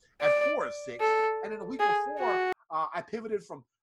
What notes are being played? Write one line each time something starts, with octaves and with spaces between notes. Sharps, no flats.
D5
A4
G#4
F#4